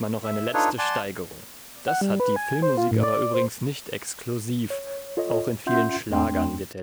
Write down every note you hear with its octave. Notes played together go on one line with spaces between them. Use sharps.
E5
D4 D#4 F4 A4 B4 C#5
D5 F#5 G#5 A5 C6
F#5
G3
B4
G#5
C5
F4
A2
D5
C5
C#5
F4 A4 C#5 D#5
C#4 F4 E5 F#5 C6 G6
E2 A3 C4 D4 G5 C6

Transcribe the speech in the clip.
man noch eine letzte Steigerung. Das hat die Filmmusik aber übrigens nicht exklusiv. Auch in vielen Schlagern wird der